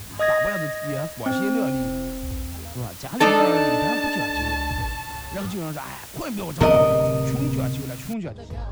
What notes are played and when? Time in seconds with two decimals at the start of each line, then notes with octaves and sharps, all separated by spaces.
0.19 D#5 D#6 G#6 A#6
1.26 C4
3.20 D4 D#4 A4 A5
6.61 D1 C3 B3 A#4 D#5